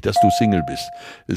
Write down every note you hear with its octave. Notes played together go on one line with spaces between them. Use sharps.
F5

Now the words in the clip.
dass du Single bist? Das